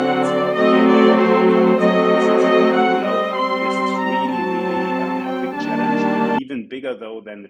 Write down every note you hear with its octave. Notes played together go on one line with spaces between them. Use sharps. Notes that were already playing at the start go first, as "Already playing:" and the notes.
Already playing: D3 F#3 C4 F#5
D5
F#3 A3 C4 D#5
D5
C5
C5
F#3 A3 C4 D#5
D#5
F#5
G3 C4 D#5
C6
A#5
F#3 C4 A5
G5
D#3 G3 A#3 D4 A5